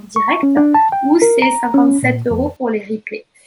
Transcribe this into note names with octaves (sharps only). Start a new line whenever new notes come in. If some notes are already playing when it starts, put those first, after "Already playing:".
C#6
C#4
D4
A5
G5
A#4
A#5
C#4
A#2
F2